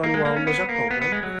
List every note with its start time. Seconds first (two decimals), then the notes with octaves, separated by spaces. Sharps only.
0.04 A#3
0.14 G#3
0.25 A#3
0.36 C#4
0.47 B3
0.69 A#3
0.91 B3
1.01 B3
1.12 G#3
1.23 F#3